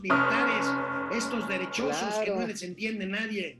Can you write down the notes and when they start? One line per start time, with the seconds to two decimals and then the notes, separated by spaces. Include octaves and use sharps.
0.10 F1 C#4 D#6 F6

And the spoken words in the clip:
militares, estos derechosos que no les entiende nadie.